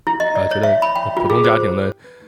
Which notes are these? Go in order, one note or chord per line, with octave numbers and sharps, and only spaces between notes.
E4
D#5
D5
C#5
E5
B5
G5
F4
G#4
C5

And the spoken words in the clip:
啊，觉得普通家庭的